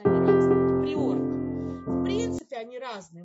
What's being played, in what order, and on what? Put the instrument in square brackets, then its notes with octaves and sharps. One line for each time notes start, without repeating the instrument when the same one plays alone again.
[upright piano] F1 F2 C3 F3 G4
G4
G4
F1 F2 D3 F3
F1 F2 F3